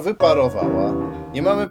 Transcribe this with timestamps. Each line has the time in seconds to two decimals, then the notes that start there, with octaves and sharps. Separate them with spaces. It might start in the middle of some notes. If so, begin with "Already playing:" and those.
0.20 F1 C#5
0.61 E2 C#3 E3 G3
1.01 D#2
1.41 C#3 F3